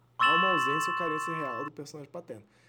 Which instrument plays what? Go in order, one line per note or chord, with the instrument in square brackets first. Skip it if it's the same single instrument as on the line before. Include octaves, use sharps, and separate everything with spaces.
[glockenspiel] C6 C#6 E6 A6 E7 F#7